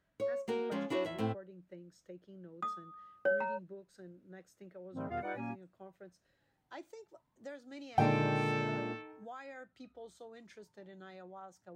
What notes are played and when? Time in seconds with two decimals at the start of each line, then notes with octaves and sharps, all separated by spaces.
0.20 C#5
0.48 A#3 F#4 A#4
0.71 F3 G#3 C#4 F4
0.90 D4 E4 F#4 B4 C#5
1.05 E2 E5
1.18 A2 A3 C4
2.62 D#6
3.25 C#5
3.40 A#5
4.93 G#2 D#3 F3 G3 A3 C4
5.09 E2 B2 D#3 B3 F4 F5
5.22 D#4 F4 B4 D5 F#5
5.36 A#2 A#3 C#4 G#5
7.98 A#2 D3 D#3 G#3 D4 A4 G5